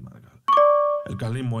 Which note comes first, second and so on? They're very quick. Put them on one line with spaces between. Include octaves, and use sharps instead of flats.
C#6 D6 D5